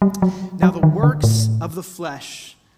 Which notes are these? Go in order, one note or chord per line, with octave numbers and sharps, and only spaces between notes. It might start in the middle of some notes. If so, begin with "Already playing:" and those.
G3
F#3
F#3
D#3
D3
A2